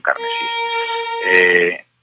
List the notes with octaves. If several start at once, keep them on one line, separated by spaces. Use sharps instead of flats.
A#4